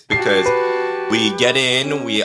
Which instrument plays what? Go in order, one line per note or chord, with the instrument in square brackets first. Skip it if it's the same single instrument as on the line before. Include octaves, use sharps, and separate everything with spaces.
[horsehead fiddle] F#4 A5 [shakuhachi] G4 [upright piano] C7
[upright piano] B4
[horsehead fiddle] C#4